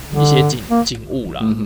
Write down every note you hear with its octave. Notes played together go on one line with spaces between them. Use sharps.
D3
A#3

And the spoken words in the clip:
一些景景物啦，